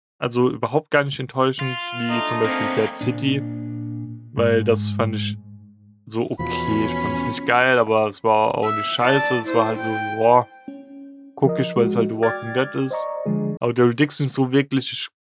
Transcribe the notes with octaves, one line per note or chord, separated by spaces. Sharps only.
F4
A3 D4 D#4
A#3 C4 C#4
A#2 D4
G#2
E2 B2 F3 C#4 B5
E5
D5 A5
E4 C5
G5
C#4
F3 A#4 D#5
G#3 F#4
D5 G5 D6 F6 G#6 A6
C5 D5 D#5 A#5 C#6
D3 F3 G#3 G#4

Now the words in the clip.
also überhaupt gar nicht enttäuschend wie zum Beispiel Dead City, weil das fand ich so okay. Ich fand es nicht geil, aber es war auch nicht scheiße. Es war halt so, ja, guck ich, weil es halt The Walking Dead ist. Aber Daryl Dixon ist so wirklich, ich